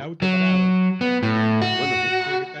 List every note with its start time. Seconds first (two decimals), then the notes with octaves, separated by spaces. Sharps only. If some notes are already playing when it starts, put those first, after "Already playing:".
0.22 F#3
1.01 B3
1.23 A2
1.62 F#4